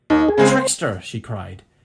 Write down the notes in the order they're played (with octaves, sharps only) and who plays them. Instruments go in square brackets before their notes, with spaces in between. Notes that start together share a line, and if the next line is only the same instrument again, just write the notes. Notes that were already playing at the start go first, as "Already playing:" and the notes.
[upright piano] D#2 [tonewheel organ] D#4
[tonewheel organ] G#4
[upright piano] C#3 G#3 C4
[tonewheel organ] C5